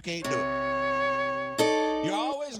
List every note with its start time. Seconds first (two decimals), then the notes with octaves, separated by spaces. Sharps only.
0.24 C3 C#5
1.58 D#4 A4 D5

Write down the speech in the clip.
can't do it? You're always